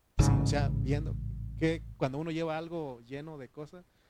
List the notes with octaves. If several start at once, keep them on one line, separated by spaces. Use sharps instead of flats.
A1 G#2 C#3